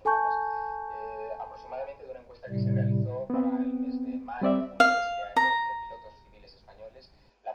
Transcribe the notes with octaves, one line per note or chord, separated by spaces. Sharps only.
A4 G#5 A5 C#6 G6
A2 C3 G3
B3 C4
G3 C4 D5 E5
F5
A#5